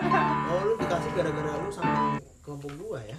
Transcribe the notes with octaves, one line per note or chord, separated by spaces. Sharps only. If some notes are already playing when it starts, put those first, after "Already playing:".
Already playing: D2 D3 F#3 A3
C6
A5
B5
E1 D2 D3
D2 D3 A3 A5
B5